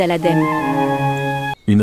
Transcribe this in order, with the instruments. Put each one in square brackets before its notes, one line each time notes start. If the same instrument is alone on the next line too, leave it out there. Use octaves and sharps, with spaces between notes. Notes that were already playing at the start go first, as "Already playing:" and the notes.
[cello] D#3 [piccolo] G#5
[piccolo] A5
C6
A5
[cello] C#3 [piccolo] G#5
[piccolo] G#5
G#5